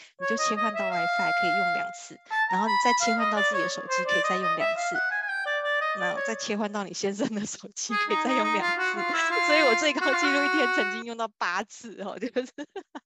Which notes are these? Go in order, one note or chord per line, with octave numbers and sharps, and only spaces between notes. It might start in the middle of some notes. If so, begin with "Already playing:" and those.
C#5
D#5
D#5
E5
F5
A5
A#5
B5
B5
F5
D#5
D5
C#5
C5
D5
D#5
D#5
E5
F5
F#5
G#5
G#5
G5
D5
D5
D#5
D5
C#5
G#4
D#4
D#4
D#4
F4
F#4
F4
E4
F4
F#4
F4
F#4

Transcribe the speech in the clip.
你就切换到 WiFi 可以用两次，然后你再切换到自己的手机可以再用两次，那再切换到你先生的手机可以再用两次，所以我最高纪录一天曾经用到八次，哦，就是，